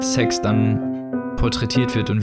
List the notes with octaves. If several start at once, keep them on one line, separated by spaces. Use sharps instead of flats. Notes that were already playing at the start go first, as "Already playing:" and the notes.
Already playing: C4
F4
C3
C3
B3
B3
B3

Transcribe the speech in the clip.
Sex dann porträtiert wird und